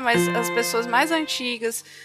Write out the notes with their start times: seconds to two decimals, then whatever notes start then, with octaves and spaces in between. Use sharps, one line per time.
0.14 F3 C5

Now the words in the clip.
Mas as pessoas mais antigas